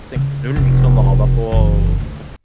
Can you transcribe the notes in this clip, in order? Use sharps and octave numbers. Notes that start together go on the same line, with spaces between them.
C#3
F1 D#4
F#1 E2
D2